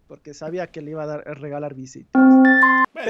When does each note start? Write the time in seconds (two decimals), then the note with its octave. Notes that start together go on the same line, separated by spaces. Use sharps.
2.15 C4
2.45 A6
2.63 C6